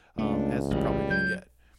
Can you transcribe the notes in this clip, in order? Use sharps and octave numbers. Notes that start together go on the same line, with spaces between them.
C#2 A3 D4
A1 G3
F#3 G6